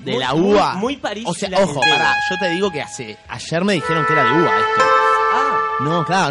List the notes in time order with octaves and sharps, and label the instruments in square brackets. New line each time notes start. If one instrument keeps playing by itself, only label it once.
[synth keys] G#5
[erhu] A4 [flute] B4
[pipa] C5 [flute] D6